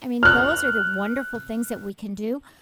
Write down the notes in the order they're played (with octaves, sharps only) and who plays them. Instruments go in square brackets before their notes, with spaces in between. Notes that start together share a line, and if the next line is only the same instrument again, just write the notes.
[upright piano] F6 F#6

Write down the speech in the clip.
I mean, those are the wonderful things that we can do.